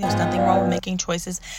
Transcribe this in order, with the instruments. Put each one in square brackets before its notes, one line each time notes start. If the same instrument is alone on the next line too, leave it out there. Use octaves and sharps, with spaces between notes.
[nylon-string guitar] B3 [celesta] D#5 G5
[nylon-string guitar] G#2 F3
[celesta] D#5 G5
D5 F5
B4 D5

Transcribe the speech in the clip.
There's nothing wrong with making choices